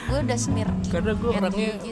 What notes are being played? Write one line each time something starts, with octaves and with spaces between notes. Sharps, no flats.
B1
A2 B3
D2 G2 F#3 C#4
D1 G1 E2 F#3
G3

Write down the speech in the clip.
gue udah smirking. karena gue orangnya gigi,